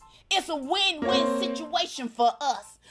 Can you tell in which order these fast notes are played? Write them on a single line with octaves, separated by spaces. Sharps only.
A#3 C#5 C5 C4